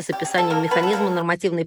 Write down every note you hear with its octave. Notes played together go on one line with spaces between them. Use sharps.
G4
G#4
A4
A#3 A#4
B3 B4
A4
A#3 A#4